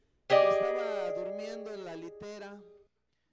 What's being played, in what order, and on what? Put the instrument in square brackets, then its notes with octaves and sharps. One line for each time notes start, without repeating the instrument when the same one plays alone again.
[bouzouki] G4 G#4 D5 D#5